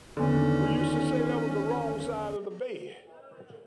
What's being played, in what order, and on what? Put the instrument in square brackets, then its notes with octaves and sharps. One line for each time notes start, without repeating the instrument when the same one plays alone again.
[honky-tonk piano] E2 D3 [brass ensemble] D#3 F3 [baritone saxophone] C#4